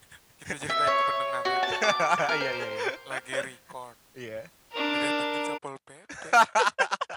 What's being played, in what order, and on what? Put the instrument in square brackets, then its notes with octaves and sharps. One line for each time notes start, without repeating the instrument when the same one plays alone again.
[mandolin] E5
C#5
F#4
A5
D6
A#4
C5
[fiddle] D4 A#4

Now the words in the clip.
Kita ceritain ke pendengar ya. Iya, iya, iya. Lagi record. Iya, Didatengin Sapol PP.